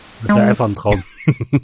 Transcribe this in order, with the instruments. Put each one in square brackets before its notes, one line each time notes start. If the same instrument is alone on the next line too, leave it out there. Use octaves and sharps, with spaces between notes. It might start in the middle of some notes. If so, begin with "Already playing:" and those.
[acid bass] G#3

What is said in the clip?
Das wäre einfach ein Traum.